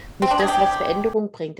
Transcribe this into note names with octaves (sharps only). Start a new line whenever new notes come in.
C4
D4
G#4
G4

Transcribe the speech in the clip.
nicht das, was Veränderung bringt.